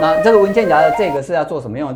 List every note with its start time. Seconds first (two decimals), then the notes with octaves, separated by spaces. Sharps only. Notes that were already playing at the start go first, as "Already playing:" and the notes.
Already playing: D#5
0.62 C5
0.73 D#5
0.78 F5
0.94 A#5